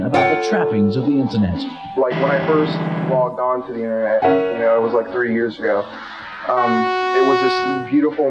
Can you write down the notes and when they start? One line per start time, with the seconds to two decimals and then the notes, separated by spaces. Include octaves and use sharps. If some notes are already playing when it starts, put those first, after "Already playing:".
0.14 F4 A4 C#5 F#5 G5
2.12 D3 E3 G3 E4 G4
4.22 C#4 A#4 E5 F#5 G#5
6.57 F#4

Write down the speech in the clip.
about the trappings of the internet. like when I first logged on to the internet, you know, it was like three years ago. Um, it was this beautiful,